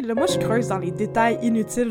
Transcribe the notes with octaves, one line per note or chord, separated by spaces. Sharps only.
C#5
E2 C#3 F#3 C5
D#5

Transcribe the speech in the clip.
là, moi, je creuse dans les détails inutiles